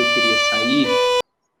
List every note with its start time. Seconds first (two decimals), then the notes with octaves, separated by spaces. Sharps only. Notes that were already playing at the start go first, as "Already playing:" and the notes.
Already playing: D5
0.86 B4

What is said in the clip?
eu queria sair,